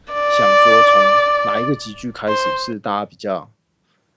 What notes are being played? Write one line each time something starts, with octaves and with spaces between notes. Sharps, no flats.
D5
C5